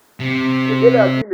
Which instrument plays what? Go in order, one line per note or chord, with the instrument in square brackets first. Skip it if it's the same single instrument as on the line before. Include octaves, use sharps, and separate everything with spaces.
[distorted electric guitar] C3